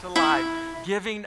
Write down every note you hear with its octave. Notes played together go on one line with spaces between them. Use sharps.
E4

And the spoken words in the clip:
to life, giving